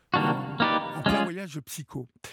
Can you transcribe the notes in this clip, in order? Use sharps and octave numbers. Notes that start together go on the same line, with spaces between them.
D#3 G3 A#3 D4 F#4
A#3 D#4 G4 B4 D5
G#3 C#4 F4 G#4